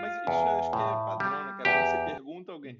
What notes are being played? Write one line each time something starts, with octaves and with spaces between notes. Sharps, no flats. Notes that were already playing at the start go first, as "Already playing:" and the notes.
Already playing: F4
E2
A2
G3
E2 G4